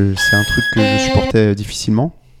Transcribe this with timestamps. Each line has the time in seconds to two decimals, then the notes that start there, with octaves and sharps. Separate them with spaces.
0.17 G#6
0.77 C4